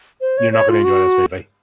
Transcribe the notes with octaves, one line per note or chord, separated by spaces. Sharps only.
C5
C#5
C#5
F4
F#4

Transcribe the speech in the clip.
you're not going to enjoy this movie.